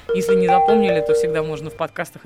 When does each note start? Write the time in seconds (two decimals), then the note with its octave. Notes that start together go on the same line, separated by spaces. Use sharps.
0.09 A#4
0.29 A#4
0.49 G5
0.68 A#4
0.89 D5
1.09 A#4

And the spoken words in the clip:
Если не запомнили, то всегда можно в подкастах